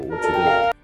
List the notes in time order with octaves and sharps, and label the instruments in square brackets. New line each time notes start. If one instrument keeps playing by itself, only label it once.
[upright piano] A4 [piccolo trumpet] A#4
[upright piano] A4
G5
F5